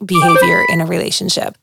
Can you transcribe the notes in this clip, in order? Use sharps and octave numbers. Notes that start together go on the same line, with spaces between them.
D6
G5
D6
C5
B5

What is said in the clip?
behavior in a relationship?